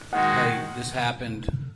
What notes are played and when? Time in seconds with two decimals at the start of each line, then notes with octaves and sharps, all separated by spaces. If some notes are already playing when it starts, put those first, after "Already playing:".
0.12 D#3 G#3 F#4 F#5